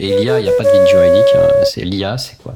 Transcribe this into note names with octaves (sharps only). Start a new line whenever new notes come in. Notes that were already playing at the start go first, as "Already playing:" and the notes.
B4
A4
B4
C#5